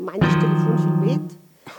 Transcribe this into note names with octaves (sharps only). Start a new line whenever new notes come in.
D#3 F3 F#3